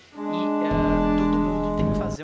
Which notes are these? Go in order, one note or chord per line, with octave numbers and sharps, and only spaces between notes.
G#3 D4
E1
G#1 A2 G3